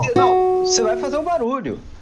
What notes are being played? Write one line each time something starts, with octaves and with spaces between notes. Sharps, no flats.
F#4